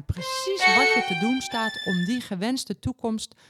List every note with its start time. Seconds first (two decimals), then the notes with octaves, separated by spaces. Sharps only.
0.18 C5
0.59 F#4 A4 G6 C#7
0.99 G5
1.51 A6